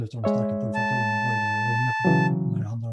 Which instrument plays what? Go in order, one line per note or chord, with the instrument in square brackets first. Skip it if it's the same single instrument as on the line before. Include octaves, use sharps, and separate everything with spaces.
[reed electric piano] G#3 C#5 E5
[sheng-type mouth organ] A5
[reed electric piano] C#3 E3 F#3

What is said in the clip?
av de starka pullfaktorerna var ju det du var inne på nu när det handlar